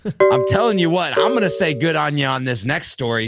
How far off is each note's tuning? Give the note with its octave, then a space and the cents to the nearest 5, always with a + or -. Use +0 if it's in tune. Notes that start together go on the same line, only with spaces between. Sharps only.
G4 -30 D5 +0
G4 -20 A#4 -45 C#5 +25